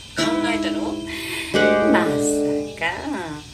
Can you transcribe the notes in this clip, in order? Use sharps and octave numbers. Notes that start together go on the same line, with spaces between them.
G#2 E4
D2 G#3 G4 F#5
A2
D3